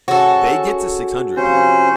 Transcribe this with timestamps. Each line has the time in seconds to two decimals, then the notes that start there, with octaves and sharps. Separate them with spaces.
0.08 C#4 F#4 G#4 A4 C#5
1.37 C3 F3 C#4 C5